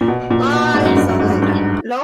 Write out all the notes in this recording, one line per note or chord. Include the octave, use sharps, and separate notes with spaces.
A#2
B2
A#2
B2
G#2
F#2
G2
F#2
G#2
G#2
G2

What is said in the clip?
Nei, sa den andre. La